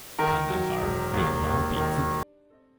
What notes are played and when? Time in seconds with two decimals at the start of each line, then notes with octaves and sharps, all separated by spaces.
0.19 D#3 A#4
0.50 F#3
0.82 E1
1.14 D#2
1.45 D#2
1.76 D#3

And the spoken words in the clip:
看男孩练毛笔字。